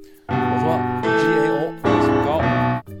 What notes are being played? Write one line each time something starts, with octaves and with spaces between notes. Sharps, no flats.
G2 B2 F#4
E3 A3
D1 F2 G#3 D4 E4 C#6
B1 B2